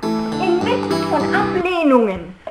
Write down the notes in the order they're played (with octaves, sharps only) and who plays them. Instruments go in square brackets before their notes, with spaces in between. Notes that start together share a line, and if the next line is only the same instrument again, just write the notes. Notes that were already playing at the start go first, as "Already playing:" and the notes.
[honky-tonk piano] E3 [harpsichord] A3
[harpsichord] D3
G2
[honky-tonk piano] E3 [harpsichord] E4
[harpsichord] G2
[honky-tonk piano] C3